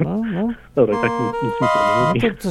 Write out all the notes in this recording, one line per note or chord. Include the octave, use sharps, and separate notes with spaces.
A#3 C6
A#4
D#5 F5 B5 C6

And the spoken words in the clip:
No, no. Dobra, i tak nic, nic mi to nie no mówi. to co